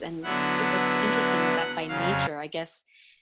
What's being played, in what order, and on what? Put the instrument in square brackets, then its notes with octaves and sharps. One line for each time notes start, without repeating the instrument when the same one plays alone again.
[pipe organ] D3 F#3 B3 E4 F#5
F2 C#3 F#3 F5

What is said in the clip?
And it, what's interesting is that by nature, I guess